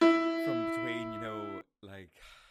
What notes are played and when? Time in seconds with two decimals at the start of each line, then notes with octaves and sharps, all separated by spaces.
0.01 E4